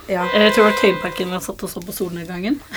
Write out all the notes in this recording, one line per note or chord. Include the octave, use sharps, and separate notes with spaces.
B4 C5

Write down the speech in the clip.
Ja. Jeg tror det var Tøyenparken vi satt og så på solnedgangen.